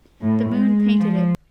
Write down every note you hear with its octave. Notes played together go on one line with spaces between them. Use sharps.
A2
G#3
F3